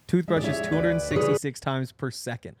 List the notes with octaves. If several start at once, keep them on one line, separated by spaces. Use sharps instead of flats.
G#3 E5
D5
C#5 E5
E5
D2 B4 D5
C#5
C#3 G#4 B4